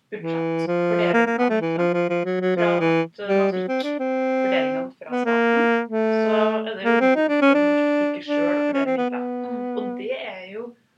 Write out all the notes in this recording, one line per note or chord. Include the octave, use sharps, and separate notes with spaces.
E3
F3
A#3
A#3
B3
A3
E3
F3
F3
F3
F#3
F#3
F3
E3
G3
F#3
C4
D4
C4
B3
A#3
A3
A#3
C4
D#4
D4
C#4
D4
D4
C#4
C4
B3
B3